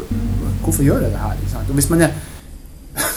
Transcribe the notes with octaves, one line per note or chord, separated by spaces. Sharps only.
F#1 G2 A3 A#3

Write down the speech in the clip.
Hvorfor gjør jeg det her? Og hvis man er